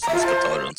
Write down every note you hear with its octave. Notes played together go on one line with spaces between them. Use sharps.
A#5
E5
F4
A5
C5